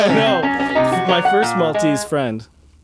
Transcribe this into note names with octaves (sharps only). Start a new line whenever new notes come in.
C3 C#4
C4
F#3 C#4
C#4
C#4
C3 D#4
F#4
F#3 C#5
F#5
A#2
G#3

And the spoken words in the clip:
I don't know. Boy. My first Maltese friend.